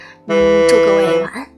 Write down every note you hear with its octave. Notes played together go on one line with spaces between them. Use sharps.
E3
E3